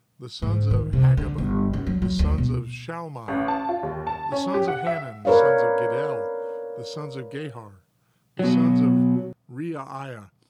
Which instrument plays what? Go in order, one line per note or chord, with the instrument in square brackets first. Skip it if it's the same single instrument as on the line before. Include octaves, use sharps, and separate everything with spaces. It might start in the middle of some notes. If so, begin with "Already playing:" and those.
[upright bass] G#2
D#3
C3
D3
G1
F#2
F#3
F#3
D2
B2
[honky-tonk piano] A1
A5
F4
D#2
A5
C#4
G4
F#5
E5
[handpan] A#4 B4 C#5 D5 F5
[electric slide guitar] B2 F#3